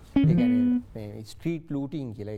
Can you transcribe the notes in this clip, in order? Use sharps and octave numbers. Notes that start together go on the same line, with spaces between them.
C#4
D#3
F3
B3